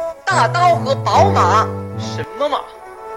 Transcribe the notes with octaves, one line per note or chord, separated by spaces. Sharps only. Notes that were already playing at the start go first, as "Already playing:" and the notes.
B2
A2
G2
A2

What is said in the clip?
大刀和宝马。什么马？